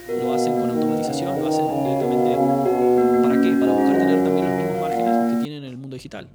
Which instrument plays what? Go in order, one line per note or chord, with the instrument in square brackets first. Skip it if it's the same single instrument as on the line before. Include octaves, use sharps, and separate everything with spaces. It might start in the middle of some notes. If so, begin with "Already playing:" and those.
Already playing: [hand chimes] F4
[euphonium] B2 [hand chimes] A#4
[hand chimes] F5
A#3
A#3
[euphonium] D#3 [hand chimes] F4
[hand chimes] B4
[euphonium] C#3 [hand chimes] F#5
[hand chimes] F4
[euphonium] D#3 [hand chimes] B4
[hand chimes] D#5
[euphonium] C#3 [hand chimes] G#5
[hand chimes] F#4
[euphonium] B2 [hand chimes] A#4
[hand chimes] F5
[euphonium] C#3 [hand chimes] B3
[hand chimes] B3
[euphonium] B2 [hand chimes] F#4
[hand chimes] B4
A#3
A#3
C#4
F#4
[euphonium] G#2 [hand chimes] D#5
[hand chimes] C#4
[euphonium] F#2 [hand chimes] F4
[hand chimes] A#4
G#5
F4
A#4
F5
[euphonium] A#2 [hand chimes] F#5
[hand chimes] A#3
F4